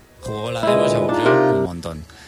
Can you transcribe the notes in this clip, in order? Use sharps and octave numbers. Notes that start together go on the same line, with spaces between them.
C5
D2 A#2 G#3 E4 B4
D4 D#4 F4
C3 A#4